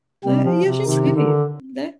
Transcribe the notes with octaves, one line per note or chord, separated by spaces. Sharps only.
C3 G3 C4
F3
C3
C3 D#3 D#4
D3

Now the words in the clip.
né? E a gente sim. vive, né?